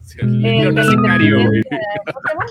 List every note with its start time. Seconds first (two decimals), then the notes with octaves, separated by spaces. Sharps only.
0.22 B2 G#3 B3
0.56 C#3 G#3 D#4
0.78 F#6
0.87 B2 G#3 B3 E6
0.98 D#6
1.10 G#6
1.20 A2 G#3 C#4 E4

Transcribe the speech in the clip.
Leona la Sicario, güey.